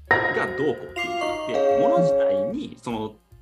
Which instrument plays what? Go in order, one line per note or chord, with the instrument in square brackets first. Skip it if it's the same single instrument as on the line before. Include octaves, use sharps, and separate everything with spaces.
[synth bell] F#4 C5 [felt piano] A#6
[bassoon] F4 [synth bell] D6 C7 F7
[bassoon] D#4 [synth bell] C#6
[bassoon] C#4 [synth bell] G#4 F5